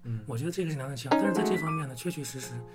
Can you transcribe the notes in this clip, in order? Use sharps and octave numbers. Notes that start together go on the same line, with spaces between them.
C#4 D#4
C5
G#3 A3 F#4
B6
D6 D#7